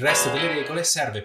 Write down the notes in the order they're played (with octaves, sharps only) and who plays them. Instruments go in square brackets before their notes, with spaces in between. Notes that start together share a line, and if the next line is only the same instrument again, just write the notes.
[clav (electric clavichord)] E2 B2 G#3 C5 F5
E4 G#4 D#5